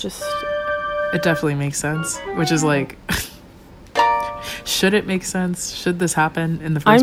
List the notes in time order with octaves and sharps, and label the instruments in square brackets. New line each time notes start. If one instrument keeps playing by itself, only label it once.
[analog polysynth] D5 G6
[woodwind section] C#2 A2 C#6 F6
D#4 C#5 B5
G4
F4 F#5
A3 C4
G2 C#3 F3
[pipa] A#3 D5 A#5